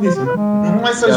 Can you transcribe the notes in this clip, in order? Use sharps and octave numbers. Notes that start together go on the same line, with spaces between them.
C5
G4
B4
G#3